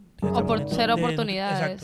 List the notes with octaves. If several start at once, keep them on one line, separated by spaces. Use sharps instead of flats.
F#2 G#4
G#1
G#1
B1